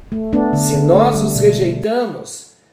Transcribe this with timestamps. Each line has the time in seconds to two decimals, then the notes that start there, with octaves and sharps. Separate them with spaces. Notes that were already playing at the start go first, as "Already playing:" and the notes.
0.12 A3
0.33 A3 B3 D4
0.53 D3
0.74 D3
0.94 A3
1.14 G3
1.35 B2